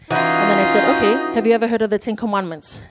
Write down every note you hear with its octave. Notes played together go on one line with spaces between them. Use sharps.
E3 C#4 D#4 F4 F#4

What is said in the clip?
And then I said, Okay, have you ever heard of the Ten Commandments?